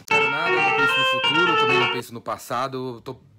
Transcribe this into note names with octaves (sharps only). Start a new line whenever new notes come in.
A4
A#4
F#4
G4
A4
A#4
C5
A#4
A#4
A4
A4
F#4
A4
A#4